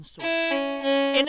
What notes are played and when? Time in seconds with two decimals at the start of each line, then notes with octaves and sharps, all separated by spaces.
0.21 E4
0.50 C#4
0.83 C#4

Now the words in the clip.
Sodi? In